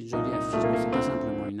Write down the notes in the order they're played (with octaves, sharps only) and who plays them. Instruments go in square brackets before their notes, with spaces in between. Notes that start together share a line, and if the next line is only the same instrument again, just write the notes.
[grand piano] C2 A#2 F3 D#4
D#4
C2 A#2 F3 A3
A#3
A#3
D2 D3 F3 C4